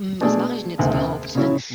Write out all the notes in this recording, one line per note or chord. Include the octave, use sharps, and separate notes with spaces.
B2 A3 D4 G#4
E1 D2 C#3
C#3 F#3 C#4 E4